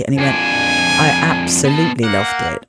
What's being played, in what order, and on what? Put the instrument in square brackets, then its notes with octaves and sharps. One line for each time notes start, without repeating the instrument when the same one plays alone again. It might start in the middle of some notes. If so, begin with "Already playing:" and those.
[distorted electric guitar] F2 D4 [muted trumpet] G#5
[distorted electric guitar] B3 A5
[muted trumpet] A#3 [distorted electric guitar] F#5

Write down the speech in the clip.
it? And he went, I absolutely loved it.